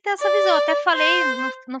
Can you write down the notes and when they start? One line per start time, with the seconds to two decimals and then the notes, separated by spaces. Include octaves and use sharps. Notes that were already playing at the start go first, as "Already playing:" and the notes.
0.20 D5
0.94 C5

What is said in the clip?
ter essa visão. Até falei, não, não